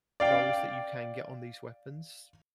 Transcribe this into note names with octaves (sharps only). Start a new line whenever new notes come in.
D5 F5 G5